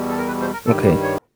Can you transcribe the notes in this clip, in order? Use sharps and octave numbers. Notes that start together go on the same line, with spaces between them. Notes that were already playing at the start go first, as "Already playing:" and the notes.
Already playing: E2 B2 G3
A4
A#4
B4
C5
A#4
G2 D#3 G3 A4
G4
C#5